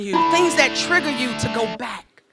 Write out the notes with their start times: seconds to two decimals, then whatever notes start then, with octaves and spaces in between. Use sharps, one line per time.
0.13 A3 D4 E4 A#5 B5